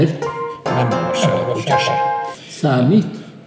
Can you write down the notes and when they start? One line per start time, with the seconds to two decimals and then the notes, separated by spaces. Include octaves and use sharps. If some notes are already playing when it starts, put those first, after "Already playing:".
0.22 A#4 C6
0.66 G#1 A#2 D#4 A4
0.91 C4 F4 C5
1.70 A#4 C5 F5 G#5